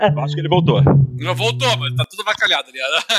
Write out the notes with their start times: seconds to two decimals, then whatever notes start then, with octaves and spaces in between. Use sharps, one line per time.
0.08 D3
0.54 E3
0.66 D3
0.77 C#3
0.89 C#3
1.00 B2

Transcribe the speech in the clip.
Eu acho que ele voltou. Não voltou, mas tá tudo avacalhado ali.